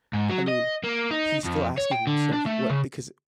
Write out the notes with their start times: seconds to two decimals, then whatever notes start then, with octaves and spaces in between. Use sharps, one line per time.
0.13 G#2
0.30 F#3
0.48 D#5
0.84 A#3
1.11 D#4
1.44 F2
1.77 C#5
1.91 G5
2.07 D3
2.33 D4
2.46 A3
2.70 C#3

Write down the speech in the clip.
I mean, he's still asking himself what because